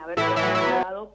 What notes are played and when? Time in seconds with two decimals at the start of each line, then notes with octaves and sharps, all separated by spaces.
0.17 A2 E3 E4
0.36 E3 E4
0.43 F#3
0.55 E3 E4
0.67 B3